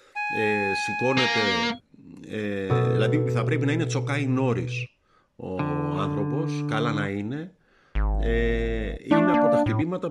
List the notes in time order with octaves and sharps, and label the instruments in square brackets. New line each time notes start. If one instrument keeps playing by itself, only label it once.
[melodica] G#5
[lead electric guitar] A#3
[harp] B2 A4
[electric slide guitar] D3
[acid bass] G#1
[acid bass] A3 [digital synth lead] D4
[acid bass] A#3
A2